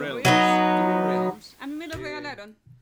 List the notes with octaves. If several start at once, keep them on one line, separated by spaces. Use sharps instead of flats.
F#3 B3 D#4